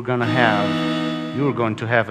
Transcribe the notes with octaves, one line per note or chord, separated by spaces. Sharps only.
E3 B3 D#4